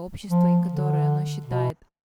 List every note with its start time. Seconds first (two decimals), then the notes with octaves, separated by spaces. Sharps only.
0.30 F3
0.68 D3
1.46 B2